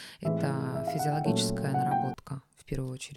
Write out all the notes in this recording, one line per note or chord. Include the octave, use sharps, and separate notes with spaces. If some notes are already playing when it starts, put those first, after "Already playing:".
A2 E3 G#3 C4 E5
E5
F5
F#5
G5
A#2 F#3 A3 C#4
F#5
G5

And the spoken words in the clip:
это физиологическая наработка в первую очередь.